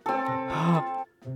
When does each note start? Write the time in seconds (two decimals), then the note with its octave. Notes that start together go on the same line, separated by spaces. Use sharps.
0.06 C4 A4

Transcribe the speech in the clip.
啊